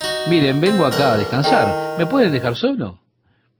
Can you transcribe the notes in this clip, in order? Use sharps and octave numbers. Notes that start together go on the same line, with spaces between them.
D#4 F#4
C4
B1 A#4 F#5
D#3 E4 A4 G5